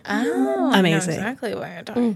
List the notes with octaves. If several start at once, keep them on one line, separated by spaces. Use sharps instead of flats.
C#4
A#4
C4
E5
C4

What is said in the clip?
Oh, I Amazing. exactly where you're talking.